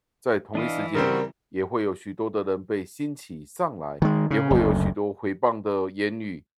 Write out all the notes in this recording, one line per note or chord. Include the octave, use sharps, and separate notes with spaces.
E3 D4 D#5 F5
C#3 G3 C4 F#4 A#4
D#3 G#3
C#3
F#1 D2